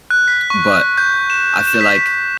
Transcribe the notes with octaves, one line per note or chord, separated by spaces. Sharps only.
F#6
B6
C#6
G6
E7
E7
B6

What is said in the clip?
but I feel like